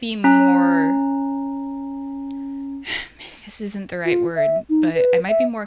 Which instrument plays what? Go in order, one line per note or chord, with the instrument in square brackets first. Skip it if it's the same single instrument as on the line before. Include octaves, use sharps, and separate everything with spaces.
[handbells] C#4 A#5
[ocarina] F4
E5
D#4
B4
E5